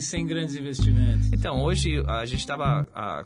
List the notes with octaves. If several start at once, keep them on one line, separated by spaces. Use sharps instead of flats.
C#4
G#1
C#2
C4
D3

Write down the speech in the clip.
sem grandes investimentos? Então, hoje a gente estava